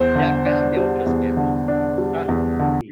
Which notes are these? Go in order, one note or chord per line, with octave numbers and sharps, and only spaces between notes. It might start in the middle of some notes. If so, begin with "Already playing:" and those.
Already playing: E2 C5
D3
D4
G3
E2
D3
D4
G3
E2
D3